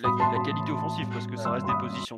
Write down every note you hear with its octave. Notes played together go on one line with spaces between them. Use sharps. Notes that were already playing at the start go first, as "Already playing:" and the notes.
A2 G3 B3 F#4 B5 D#6
A5 C6
A5 C6
A2 E3 A3
A2 G3 B3 F#4
G2 D#3 G3 C4 C6 E6
C6
B5 D#6